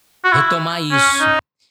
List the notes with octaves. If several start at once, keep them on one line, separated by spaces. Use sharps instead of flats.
F#4
E4
C#4
D#4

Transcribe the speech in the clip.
retomar isso.